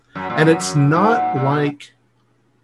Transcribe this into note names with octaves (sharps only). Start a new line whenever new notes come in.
F#2
A#2
F#2
F#2
F#2
G#2
A#2
A#2
B2